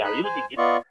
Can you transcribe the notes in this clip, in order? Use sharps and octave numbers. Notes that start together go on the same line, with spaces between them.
D#4 B5 F#6
C5 G#5
B3 F4 D5 D#5 C#6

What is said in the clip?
are using it,